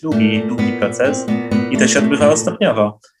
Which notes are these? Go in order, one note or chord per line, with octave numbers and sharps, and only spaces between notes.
A#2 A3
A#2
A#2 B3
A#2
A#2 C4
A#2 B3
A#2 B3
A#2 A3
A#2 A3
A#2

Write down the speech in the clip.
długi, długi proces i to się odbywało stopniowo,